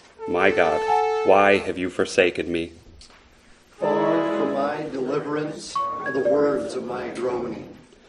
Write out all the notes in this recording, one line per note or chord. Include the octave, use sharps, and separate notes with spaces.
A4
F#5 G#5 A5
G#3 E4 G#4 D5
C#6
G#6
D5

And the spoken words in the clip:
My God, why have you forsaken me? Far from my deliverance are the words of my groaning.